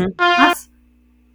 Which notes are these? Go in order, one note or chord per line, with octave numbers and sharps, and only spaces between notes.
F4